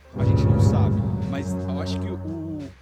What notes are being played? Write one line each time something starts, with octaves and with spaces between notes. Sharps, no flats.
G#1 D2 G2 A#2 C#3
F#2